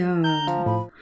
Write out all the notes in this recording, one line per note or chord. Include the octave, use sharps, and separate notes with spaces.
A#5 G6
F3
A2 B5